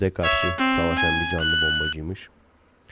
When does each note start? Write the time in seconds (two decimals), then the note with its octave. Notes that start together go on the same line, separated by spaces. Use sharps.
0.23 C#5 E5
0.58 C4
0.97 G#5
1.40 F#6